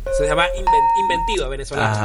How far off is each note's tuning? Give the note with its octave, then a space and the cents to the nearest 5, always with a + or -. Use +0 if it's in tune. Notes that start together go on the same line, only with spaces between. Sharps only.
C5 +45
A#5 -20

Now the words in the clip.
Eso se llama inven- inventiva venezolana.